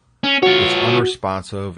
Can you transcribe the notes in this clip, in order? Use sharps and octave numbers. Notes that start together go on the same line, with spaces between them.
C#4
F4 F#4 C#5